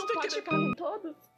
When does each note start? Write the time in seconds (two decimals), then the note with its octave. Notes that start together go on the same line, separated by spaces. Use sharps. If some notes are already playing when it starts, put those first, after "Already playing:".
Already playing: D#6
0.51 D#3 G3 D#6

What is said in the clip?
tá pode querendo- ficar com todos?